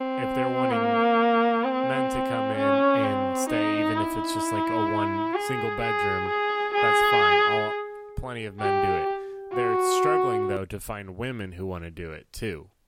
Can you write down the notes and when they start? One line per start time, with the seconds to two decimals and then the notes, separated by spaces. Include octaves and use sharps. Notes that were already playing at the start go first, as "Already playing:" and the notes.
Already playing: C4
0.71 A#3
1.64 C4
2.57 C#4
3.03 C4
3.49 D#4
3.96 E4
5.34 G#4
5.81 G#4
6.28 G#4
6.74 G#4
8.60 G4
9.52 F#4